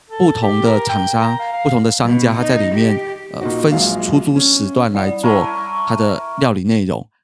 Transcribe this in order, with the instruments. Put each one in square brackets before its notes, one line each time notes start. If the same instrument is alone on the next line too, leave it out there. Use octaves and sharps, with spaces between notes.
[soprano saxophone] A4
G4
A#4
G5
A#5
F5
F5
[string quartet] B2
D#4
G4
[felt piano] A#2 D#4 F#4
A#1 F#3 G#3 F5
C#4
[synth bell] G3 D5 F#5
[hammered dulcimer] E4 A#4 C#5 [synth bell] A5 D#7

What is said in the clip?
不同的厂商、不同的商家，他在里面呃分出租时段来做。它的料理内容